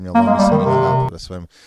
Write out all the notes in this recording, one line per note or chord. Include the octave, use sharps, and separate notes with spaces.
A#3
G#3
G3
D#3
C3